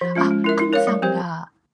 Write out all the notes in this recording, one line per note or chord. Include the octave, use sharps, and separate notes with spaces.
F3
G#3 C#4 F4
G#3
E4 A#4 E5
E4
A#4 C#5 F5
G3
C4 G4 C5